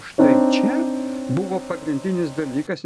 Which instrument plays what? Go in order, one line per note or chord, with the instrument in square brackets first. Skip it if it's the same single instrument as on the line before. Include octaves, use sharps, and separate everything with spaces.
[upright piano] C4 D4 D#4 C#5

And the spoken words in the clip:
štai čia buvo pagrindinis dalykas,